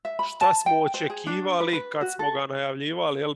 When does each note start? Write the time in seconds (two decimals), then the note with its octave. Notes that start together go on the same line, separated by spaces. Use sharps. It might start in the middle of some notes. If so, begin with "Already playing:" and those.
0.05 E5
0.19 B5
0.41 A5
0.66 G5
0.94 C5
1.10 G#4
1.27 D4
1.60 B4
1.73 B4
2.01 F#4
2.19 A4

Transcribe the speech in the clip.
šta smo očekivali kad smo ga najavljivali, jel?